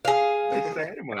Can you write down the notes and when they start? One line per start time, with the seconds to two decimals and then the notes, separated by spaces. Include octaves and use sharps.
0.05 G#4 F5